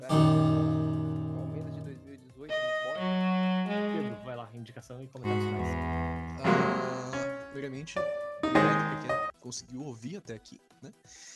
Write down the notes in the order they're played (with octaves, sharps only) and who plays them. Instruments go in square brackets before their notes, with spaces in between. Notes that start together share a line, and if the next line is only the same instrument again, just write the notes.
[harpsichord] F#2 A#2 D#3 G4
[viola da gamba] D#5
F#3
G#3
[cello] G#2 F#4
E2
[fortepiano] G2 C3 F#3 G#3 A#3 F#4
C#4
D5
D#4
D#3 G#3 D#4 G#4 C5 D#5
D#5